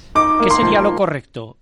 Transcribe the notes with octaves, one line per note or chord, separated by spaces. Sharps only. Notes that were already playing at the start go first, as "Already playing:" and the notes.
D#4 D6
A#3
C6
F3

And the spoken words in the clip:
¿qué sería lo correcto?